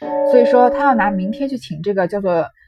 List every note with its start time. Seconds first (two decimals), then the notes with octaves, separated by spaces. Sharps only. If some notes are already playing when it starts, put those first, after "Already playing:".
0.02 D3 A4 C#5